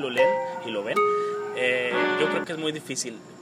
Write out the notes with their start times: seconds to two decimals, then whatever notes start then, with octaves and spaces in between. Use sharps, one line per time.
0.18 C5 A#5 B6
0.96 G#4 D#6 C#7
1.91 F#3 G#3 D4